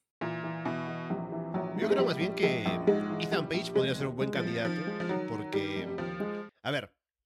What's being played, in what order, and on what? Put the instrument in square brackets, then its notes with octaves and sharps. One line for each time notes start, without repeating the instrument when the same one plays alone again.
[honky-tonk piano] A#2 [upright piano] E3
[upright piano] E3
[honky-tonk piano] B2 [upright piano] E3
[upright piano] E3
[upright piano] A#1 [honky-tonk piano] C3
[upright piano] E3
[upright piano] A#1 [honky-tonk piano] F#3
[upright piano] G#2
[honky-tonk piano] A3
G#3
[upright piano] A#1 [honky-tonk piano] G3
[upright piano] A#1
[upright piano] A#1 [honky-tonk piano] G#3
[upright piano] A#1
[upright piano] G#2 [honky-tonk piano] G#3
[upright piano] E3
[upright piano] A#1 [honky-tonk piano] G3
[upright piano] A#1
[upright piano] F1 [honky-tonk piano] G#3
[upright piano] D#2
G#3
[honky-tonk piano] F3
[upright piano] F1
[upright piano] D#3 [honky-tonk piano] F3
[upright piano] G#3
[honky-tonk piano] F3
[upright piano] D#3 [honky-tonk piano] F#3
[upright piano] D#3
[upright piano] D#3 [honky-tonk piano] G3
[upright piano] F1
[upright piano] D#2 [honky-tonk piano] F3
[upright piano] G#3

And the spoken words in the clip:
Yo creo más bien que Ethan Page podría ser un buen candidato, porque, a ver,